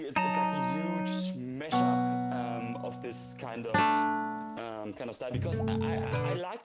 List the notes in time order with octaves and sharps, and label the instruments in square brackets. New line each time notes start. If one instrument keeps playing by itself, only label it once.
[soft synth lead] F#3 [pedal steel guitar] D#4 A5 A#5
[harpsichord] B2 F#3
[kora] A3 D4
[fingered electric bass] F1 G2 C3
[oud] A3
B2 D3 B4